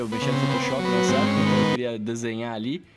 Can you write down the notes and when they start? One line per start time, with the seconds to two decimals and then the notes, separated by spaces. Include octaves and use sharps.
0.12 B3
0.21 C#3
0.32 C4
0.50 B3 C4
0.62 B3
0.79 F#3
0.85 B3
1.08 G#2 C4
1.27 C#4
1.37 D#3
1.46 B3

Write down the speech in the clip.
Eu mexia no Photoshop nessa época, então eu queria desenhar ali.